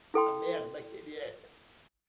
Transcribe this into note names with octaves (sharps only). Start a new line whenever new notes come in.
E4 A4 G5 C6